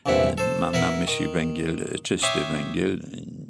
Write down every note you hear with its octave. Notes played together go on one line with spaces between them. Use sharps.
A#1 E2 G2 C3 E4 F#5
A4 C5
E4 A#4 B4 F#5
D#3
C#5 E5 G5 C6 D6 D#6